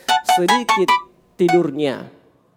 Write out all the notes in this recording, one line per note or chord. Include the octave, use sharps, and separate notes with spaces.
F#5 A5
F#5 A5
G#5 B5
A5 C#6
B5 D6
F#5